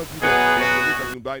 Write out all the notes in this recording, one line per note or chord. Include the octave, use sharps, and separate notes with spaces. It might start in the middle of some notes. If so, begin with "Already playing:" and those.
B2 F#3 B3 G#4
F#4